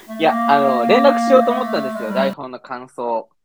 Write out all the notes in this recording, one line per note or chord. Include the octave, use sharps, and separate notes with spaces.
A3
A#3
A#3
A3
G#3
G3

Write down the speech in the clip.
いや、あの、連絡しようと思ったんですよ、台本の感想。